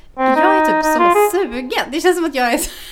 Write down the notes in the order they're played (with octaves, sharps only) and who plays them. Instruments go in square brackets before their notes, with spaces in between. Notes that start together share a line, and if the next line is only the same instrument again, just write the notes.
[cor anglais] C4
D#4
D#4
F4
G#4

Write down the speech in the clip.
jag är typ så sugen. Det känns som att jag är så